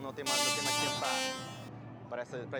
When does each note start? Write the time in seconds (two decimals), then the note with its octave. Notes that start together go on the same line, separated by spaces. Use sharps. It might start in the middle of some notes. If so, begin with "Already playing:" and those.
0.27 D4
0.65 D4
1.03 C4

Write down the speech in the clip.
não, tem, não tem mais tempo para